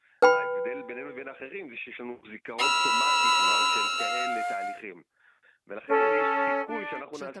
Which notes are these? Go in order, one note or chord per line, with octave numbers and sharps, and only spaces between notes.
B4 G5 B5
B5 E6 F6
F5
C#4 A4
D4